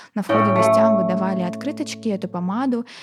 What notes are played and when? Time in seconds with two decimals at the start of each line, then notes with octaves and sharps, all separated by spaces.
0.29 A2 C#4 G5
0.55 A3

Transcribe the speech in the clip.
На входе гостям выдавали открыточки, эту помаду,